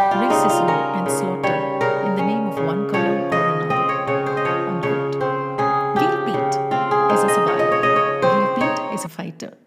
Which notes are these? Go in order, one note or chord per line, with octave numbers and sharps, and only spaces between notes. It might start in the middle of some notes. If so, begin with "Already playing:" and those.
Already playing: G3 G4
F4
C#3 D#4
F4
C#4 A#4
C#3
G3 C#5
C#3 A#4
C#4
C#3
F3 C#5
C#3 D#5
C4 D#5
C#5
C#3 C#5
C5
D#5
F3 C#5
C#3 C#5
C4 C5
C#3 G#4
F3 G4
C#3
C4 F4
G#4
D#4 C5
D#5
F3 C#5
D#5
C#5
C#3 D#5
C#5
C4 C5
D#4 C#5